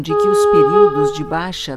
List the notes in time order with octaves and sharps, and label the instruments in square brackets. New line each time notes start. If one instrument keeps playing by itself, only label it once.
[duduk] G#4